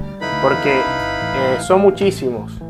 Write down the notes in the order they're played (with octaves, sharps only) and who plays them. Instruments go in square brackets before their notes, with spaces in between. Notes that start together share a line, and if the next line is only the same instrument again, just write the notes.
[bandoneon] D#4 E4 B4 [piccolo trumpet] F5 [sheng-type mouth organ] B5